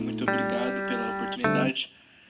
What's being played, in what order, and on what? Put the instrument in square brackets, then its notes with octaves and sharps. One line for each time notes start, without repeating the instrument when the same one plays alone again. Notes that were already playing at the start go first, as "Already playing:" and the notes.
Already playing: [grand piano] A#2 A3 D#4
[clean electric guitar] G3
[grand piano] D3 G3 C4 [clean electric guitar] A3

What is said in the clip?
Muito obrigado pela oportunidade.